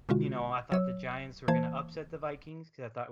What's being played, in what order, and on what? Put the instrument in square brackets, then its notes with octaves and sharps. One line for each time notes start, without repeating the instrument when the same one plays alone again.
[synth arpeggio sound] B2 D3 G#3 F4 F#4
F#3 C#5 E6
E3 A#3 C5 A5 G#6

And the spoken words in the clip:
you know, I thought the Giants were going to upset the Vikings because I thought